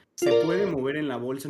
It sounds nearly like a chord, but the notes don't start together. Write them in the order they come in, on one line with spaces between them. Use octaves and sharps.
F4 D5 A#4